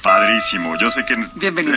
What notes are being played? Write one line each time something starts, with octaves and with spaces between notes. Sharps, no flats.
E5 D#6